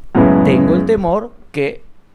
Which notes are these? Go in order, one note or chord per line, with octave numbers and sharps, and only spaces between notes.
F#2 A2 C#3 G#3 B3 E4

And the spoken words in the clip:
tengo el temor que